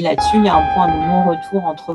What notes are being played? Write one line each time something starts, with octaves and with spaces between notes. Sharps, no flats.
G#5
G5
G5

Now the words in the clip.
là-dessus, il y a un point de non-retour entre